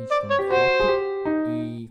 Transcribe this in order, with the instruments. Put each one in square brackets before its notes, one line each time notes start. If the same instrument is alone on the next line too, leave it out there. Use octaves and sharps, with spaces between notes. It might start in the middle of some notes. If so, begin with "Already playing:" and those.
Already playing: [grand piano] C4
[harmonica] D5
C#5
[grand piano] G4
[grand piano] F#4 [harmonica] C5
[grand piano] G#4
G4
D#4